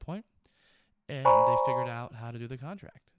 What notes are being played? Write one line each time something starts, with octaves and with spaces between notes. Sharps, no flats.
C5 D5 G#5 A#5 B5 C#6